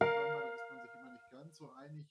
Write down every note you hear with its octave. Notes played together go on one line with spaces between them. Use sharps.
A#4 F5